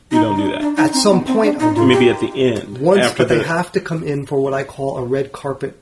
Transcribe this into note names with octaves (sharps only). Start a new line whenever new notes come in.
D#4
D4
D4
D#4
C4
B3
C4
D4
D#4
F4
G4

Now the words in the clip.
You don't do that. At some point, I do. Maybe at the end. Once, after but they have to come in for what I call a red carpet